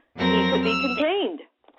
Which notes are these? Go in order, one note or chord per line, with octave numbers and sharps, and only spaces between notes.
F2 F#3 C4 A#4 A#6
E6 F6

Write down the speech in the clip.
he could be contained.